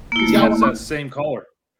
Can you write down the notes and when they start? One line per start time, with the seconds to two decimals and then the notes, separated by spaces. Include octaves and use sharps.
0.12 A#3
0.16 E4
0.20 A3